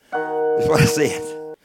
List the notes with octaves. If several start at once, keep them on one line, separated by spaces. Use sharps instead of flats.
D#3 F#5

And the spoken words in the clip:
this is what I said.